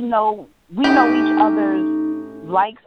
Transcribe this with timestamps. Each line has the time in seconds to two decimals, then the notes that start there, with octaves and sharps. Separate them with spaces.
0.84 A2 C#4 D#4 G4 D#5